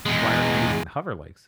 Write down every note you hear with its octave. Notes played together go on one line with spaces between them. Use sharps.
E2 G#3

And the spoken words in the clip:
Why aren't you using the hover legs?